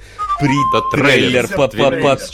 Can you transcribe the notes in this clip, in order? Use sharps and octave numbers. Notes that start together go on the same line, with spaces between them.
D#6
D6
F5
A#5
C6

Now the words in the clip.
при да, трейлер, по, по, по,